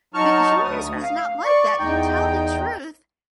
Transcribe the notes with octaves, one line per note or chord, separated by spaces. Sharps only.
F#3 D#4 A5 C#6 F6
D2 D#6
F5
D5 C#6
E2 D#4 G5